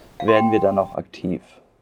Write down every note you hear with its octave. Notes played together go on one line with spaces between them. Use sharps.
F5
C6
G5